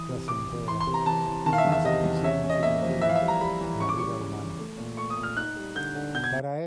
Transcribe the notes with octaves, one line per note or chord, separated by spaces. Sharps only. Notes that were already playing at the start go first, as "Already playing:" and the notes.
Already playing: E3 D#6
C3
C3 D6
E3
E3 C6
C6
C3
A#5
E3 A5
E3
D#3 A5
F5
E5
E2
E5
C3 D#5
E2
C#4 E5
C#4
D#5
A#3 E5
F3
E3 E5
F5
E5
G3
A#5
G3 B5
E3
C#3 C#6
D6
G3 C#6
C#3
E3
A3
A#2
A3 C#6
D#6
A#2
F6
D#4 F#6
G3
D3 G6
D3
B2 G6
G#6